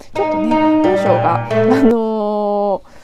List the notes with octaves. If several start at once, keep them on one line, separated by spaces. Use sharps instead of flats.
D#4
D#4
G3
A#2
A3
G3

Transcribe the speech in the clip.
ちょっとね文章があのー、